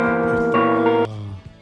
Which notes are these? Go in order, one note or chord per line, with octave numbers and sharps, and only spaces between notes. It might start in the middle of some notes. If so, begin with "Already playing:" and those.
Already playing: E2 E3 A#3 C5
E2 E3 A#3 C#5
A#4